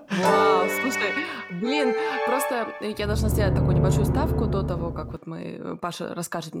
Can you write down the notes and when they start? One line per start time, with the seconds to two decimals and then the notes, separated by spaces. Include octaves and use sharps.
0.23 G2 F#4 G4 A4 C5 D#5 A5 A#5
1.63 A4 G5 C7
2.08 D5 G#5 A5 C#6
2.96 F1 D2 A#2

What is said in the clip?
Вау, слушай, блин, просто я должна сделать такую небольшую ставку до того, как вот мы, Паша расскажет